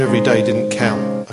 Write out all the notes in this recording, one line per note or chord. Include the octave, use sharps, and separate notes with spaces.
D#3 G#3 C4 D#4 C5
C3 D#3 G#3 C#4 D#5
F5